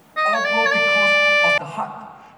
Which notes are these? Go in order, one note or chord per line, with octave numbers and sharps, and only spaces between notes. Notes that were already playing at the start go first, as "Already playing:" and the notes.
D#5
C#5
D5
C#5
D5